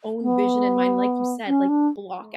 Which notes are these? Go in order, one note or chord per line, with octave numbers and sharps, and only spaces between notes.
B3
C#4
D4